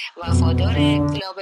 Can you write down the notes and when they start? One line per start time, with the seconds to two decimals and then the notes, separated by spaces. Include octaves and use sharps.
0.24 F2 B2
0.73 D3 D4